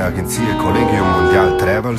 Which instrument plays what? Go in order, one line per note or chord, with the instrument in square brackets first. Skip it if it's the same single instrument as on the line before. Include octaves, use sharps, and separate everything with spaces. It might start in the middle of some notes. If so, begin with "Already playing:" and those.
Already playing: [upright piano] C#2 B2 G#3
[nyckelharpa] D#4
[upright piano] D#2 C#3 B3
[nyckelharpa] F#4